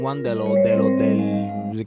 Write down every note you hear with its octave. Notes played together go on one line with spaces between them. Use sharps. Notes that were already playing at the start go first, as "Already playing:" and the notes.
Already playing: A#4
F4
G3
G3 D#5
C#5
G3 C5
C5
C4
A#4
G3
D#5
G3
G#3 F5
G#3
F5
G#3